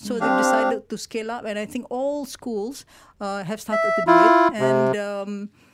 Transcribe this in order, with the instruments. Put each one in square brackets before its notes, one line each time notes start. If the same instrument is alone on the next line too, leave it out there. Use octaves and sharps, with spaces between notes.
[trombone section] C4 [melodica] D4 G4 F5
[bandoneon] E5
E4 F4
C3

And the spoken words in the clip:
So mm. they've decided to scale up, and I think all schools uh, have started to do it, and. Um,